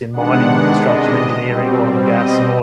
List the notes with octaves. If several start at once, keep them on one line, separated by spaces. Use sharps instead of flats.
C3 D#3 G#3 B3 D4 F#5
D#5
B2 G3 C4
D#5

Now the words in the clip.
in mining, construction, engineering, oil and gas, and all